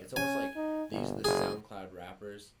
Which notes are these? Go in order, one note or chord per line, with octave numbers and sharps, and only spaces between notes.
C#4 G#5
D#4
G1
F#1 G#4